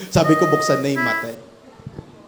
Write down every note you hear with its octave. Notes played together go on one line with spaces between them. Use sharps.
D#5
E4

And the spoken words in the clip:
Sabi ko, buksan na yung mata. Eh.